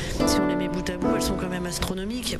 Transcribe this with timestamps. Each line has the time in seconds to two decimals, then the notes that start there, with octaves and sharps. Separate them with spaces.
0.19 D3 B3 D4 E4
1.02 D3 B3 E4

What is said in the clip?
si on les met bout à bout, elles sont quand même astronomiques.